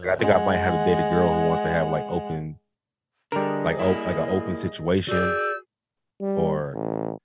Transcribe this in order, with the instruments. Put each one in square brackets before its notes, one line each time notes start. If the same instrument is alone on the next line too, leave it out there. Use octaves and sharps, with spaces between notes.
[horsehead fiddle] G#3 F#5
[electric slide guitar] D3 [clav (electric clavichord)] G3 A#4 [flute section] G#4 D#5
[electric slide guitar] A#3 E4
[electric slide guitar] F#4 G#4 [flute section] D5 E6 G6
[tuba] G3
A1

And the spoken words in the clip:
Like, I think I might have to date a girl who wants to have like open, like op- like an open situation, or